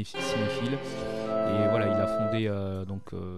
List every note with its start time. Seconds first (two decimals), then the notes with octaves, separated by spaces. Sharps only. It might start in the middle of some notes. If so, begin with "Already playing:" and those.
0.14 C3 F3 G4 G#4
0.79 A2
1.25 E5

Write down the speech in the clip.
cinéphile. Et voilà, il a fondé euh, donc